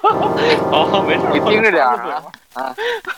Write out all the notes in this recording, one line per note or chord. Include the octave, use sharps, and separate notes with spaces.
F#2 A2 C3 D#3 F3 G3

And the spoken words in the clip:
好，没事，你盯着点啊啊